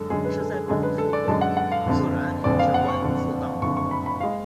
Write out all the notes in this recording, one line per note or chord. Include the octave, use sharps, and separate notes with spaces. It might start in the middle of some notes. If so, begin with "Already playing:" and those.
Already playing: F#2 D3 G#3 A4
F#2 D3 G#3 G#4
B4
A4
G#4
F#2 D3 G#3 G#4
B4
A4
D5
F#2 D3 G#3 A5
F#5
F#5
F5
F#1 F2 D3
F#1 F2 D3 D5
F5
F#5
C#6
F#1 F2 D3
F#1 F2 D3 C#6
C#6
B5
B5
G#3 F5